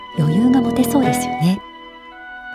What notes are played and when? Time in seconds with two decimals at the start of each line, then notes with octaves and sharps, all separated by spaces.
0.16 E1 A#3
1.03 B2 G#3 B3 F#5